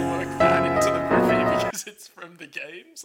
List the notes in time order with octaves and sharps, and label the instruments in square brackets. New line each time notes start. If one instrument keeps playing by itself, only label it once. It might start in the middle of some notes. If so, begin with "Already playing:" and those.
Already playing: [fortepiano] F#2 C#3 F3
F#2 C#3 F3 E5
D#5
B1 A#2 F#3 B3 D#5
E5
D#5